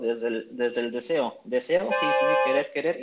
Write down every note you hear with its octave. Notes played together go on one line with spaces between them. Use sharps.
C5 D5 G#5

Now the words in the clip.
desde el, desde el deseo. Deseo, sí, sí, sí, querer, querer.